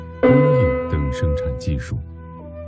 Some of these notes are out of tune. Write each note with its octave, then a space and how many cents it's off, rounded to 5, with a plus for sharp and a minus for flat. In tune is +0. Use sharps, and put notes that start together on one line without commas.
B3 +40